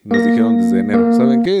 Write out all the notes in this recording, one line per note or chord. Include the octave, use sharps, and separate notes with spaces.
A#3 A#6
A#3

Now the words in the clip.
y Nos dijeron desde enero. ¿Saben qué?